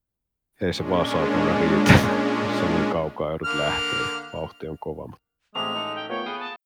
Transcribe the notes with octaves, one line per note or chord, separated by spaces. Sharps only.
A#2 G#3 C#4 D4
D3 A#3 F6
A1 G#3 A3 C4 G#4 D6 F7
D#4 A4
G5
A3 B3 F4 A#4 C#5 G5
B3 G#4 F5 D#6
A5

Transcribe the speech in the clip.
ei se vaan saatana riitä, jos sä niin kaukaa joudut lähteä ja vauhti on kova.